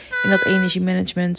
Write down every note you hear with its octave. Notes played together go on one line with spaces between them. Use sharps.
B4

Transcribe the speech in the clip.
in dat energiemanagement.